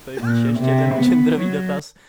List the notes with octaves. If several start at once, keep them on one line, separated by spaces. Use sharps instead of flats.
A#2
C3
B3
F#3